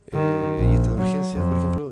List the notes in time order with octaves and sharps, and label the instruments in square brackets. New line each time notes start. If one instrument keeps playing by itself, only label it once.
[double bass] D#3
A#1
F#3
F2